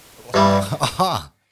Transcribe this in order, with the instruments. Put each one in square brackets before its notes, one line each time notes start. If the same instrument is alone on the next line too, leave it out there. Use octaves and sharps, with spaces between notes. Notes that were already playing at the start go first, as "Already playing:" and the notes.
[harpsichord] G2 E3 G3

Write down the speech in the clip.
Råtne egg. Aha.